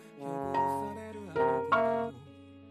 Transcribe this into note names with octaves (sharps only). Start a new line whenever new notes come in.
C#3
A#5
C3 A#4 A#5
A#3 E5 C#6 F6